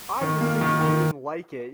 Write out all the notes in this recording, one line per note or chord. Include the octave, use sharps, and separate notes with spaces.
D#3
A#3
D#3
D#3